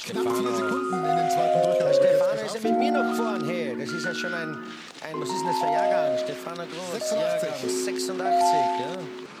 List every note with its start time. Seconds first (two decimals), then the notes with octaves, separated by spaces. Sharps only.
0.15 C4 F#4 A4
0.30 C6
0.46 D#6
0.62 F6
0.77 D#6
0.93 F#5
1.03 F5
1.09 F#5
1.24 F5
1.39 D#5
1.55 C5
1.71 C5
1.86 C#5
2.64 A#3 D#4 F#4 A4 F5
2.80 F#5
2.95 F6
3.12 D#6
3.89 F6
4.04 F#6
4.21 F6
4.36 D#6
5.14 C4 F#4 A4 C6
5.30 A#5
5.45 A5
5.61 F5
5.76 D#5
7.01 D#5
7.63 C4 F#4 A4
8.25 F5
8.41 A5